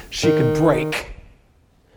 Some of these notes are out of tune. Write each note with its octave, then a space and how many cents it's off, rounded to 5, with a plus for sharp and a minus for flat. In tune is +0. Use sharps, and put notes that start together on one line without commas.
D#3 -10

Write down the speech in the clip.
she could break.